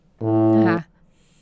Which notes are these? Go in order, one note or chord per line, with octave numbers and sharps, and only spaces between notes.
A2